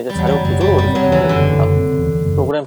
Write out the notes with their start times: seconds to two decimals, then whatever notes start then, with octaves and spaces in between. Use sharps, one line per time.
0.09 G3
0.15 E2 F#3
0.27 G3
0.39 F#1
0.45 F#3
0.61 F#1 G3
0.78 G3
0.84 C3
0.95 F#3
1.07 E2
1.12 E3
1.29 F#1 D3
1.52 F#1
1.74 C3
1.98 E2
2.20 F#1